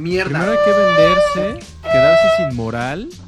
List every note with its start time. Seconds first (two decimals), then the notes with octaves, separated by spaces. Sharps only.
0.45 D5
1.86 E5